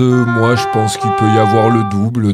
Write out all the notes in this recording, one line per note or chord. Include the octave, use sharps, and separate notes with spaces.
F4
F4
F4
G4
G4